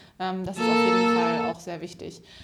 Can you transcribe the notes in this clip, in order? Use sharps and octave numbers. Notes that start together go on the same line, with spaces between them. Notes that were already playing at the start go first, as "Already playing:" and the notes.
A#3 A4